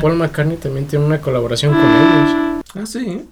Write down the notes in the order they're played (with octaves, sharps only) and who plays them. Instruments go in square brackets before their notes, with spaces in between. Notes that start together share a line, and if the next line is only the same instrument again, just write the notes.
[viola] D4 E4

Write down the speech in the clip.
Paul McCartney también tiene una colaboración con ellos. Ah, sí.